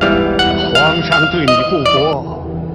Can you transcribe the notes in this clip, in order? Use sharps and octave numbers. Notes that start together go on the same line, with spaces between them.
G#2 E3 G3 B3 F5
F#5
F5
F5
D#5
D5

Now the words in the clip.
皇上对你不薄，